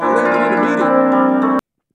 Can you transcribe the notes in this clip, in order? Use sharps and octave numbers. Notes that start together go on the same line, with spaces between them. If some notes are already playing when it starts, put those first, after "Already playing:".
Already playing: A#2 F3 D4 E4
F4
E4
D4
C4
G3
A3